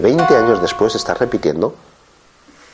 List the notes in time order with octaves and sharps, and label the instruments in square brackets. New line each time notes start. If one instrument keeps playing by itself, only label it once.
[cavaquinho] F4 F#4 F#5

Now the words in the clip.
20 años después está repitiendo,